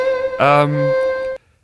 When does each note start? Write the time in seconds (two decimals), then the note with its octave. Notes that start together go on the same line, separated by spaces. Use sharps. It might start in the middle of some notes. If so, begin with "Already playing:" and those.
Already playing: C5
0.70 C5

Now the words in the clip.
Ähm,